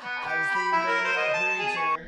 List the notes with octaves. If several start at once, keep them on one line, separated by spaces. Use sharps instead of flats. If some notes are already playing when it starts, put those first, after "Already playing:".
B3
G4
B5
E4
A#4
C5
D#5
A5
G#4
C#6